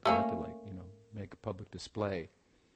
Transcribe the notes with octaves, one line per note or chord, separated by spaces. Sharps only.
A3 A#3 C#4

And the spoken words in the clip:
Do we have to like you know make a public display?